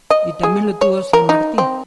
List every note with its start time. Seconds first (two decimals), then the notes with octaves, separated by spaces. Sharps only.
0.10 D#5
0.43 G#4
0.81 C#5
1.13 A#4
1.29 D#4
1.58 C4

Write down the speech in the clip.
y también lo tuvo San Martín.